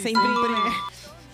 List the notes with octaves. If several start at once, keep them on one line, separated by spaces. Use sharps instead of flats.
B5 F6
D6
D6